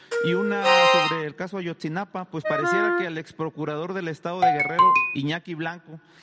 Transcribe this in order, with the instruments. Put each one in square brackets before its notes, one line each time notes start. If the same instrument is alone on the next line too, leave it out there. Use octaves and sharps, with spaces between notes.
[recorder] A#4
[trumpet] C5 [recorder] G5 [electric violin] A#5 E6 [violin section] C6 D#6
[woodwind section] D#5
F4
[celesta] F#5
C#7
C6
D#7